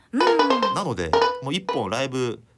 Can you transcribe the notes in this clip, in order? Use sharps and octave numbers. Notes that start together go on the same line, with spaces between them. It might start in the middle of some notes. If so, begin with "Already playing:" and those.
B4
A#4
B4
C5
C5
A#4
B4
B4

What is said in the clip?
うん。なのでもう一本ライブ